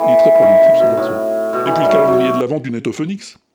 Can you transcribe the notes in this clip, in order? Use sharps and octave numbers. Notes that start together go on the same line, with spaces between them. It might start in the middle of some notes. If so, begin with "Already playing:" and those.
Already playing: E3 A3 B3
E3
D#3
C3
B2
A2
B2
D#3 E3
G3
F#3
F#3